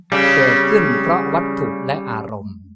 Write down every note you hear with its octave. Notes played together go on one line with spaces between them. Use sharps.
C#3 G3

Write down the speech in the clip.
เกิดขึ้นเพราะวัตถุและอารมณ์